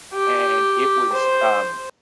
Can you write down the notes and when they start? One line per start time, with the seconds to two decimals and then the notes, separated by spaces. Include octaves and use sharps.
0.14 G4
1.13 C5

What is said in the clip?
and it was um,